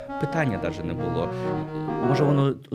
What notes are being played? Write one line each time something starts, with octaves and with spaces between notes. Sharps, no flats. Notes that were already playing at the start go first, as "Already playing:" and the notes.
Already playing: C#5 D#5 E5
C#4
A#3
D#3
D#3
A#3
F#3
D#3
D#3
A#3 F4 G4
E4 F#4
F#3 C#5
A#4 C5